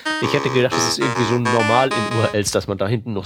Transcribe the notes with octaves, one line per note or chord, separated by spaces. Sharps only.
D#4
C#2
E2
A#2
F#2
B2
D4
G#3
G#3